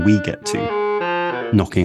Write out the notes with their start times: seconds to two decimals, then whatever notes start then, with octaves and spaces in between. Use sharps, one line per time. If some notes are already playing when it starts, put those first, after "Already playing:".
Already playing: D4
0.44 G#3
0.54 A#3
0.69 G#3
1.00 F3
1.31 B2
1.41 A#2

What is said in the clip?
we get to knocking